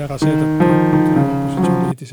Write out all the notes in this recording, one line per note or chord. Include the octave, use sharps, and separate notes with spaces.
D#3
F3
D#3
D#3
C#3
F#3
F3